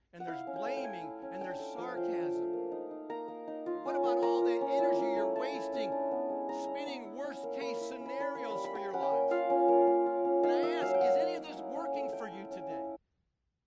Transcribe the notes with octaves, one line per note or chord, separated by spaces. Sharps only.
F#5
E4 F5
C#4
G5
A3
G5
A3 G#5
E4
C#4
D4 G5
A3
F3 F5
F3 G5
D4
A3
A#3
D#4
D#4
A#3 A#5
A#3
D#4
F4
C#4
A#3
A#3 A#5
F4
C#4
E4
C#4
A3
A3 A5
E4
C#4
D4
B3
G#3
G#3 A#5
D4
B3
E4
C#4
A#3
A#3 B5
E4 B5
B5
C#4
B5
C#4 B5
A#3 B5
G3 B5
B5
G3 G5
C#4 F#5
G5
A#3
F4 F5
C#4
A#3
A#3
F4
C#4
D#4 F5
A#3 E5
F#3 F5
G5
F#3 F#5
D#4
A#3
E4
C#4
A3
A3 G5
E4
C#4
E4